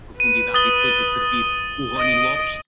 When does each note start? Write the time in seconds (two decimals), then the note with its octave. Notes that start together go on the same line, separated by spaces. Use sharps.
0.20 B4 D#7
0.54 D#6 A6 G7
1.97 D#5 D7